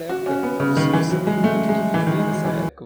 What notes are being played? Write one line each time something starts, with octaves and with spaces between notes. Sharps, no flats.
F#4
C#4
B3
C#3
D#3
E3
F#3
G#3
A3
G#3
E3
D#3
G#3
F#3
E3